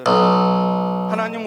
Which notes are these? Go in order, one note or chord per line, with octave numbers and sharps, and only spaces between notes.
B1